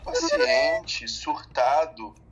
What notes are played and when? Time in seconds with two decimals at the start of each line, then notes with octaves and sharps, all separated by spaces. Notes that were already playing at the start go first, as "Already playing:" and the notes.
0.13 B4
0.21 E4
0.30 D5
0.38 B4
0.47 E5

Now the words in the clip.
paciente surtado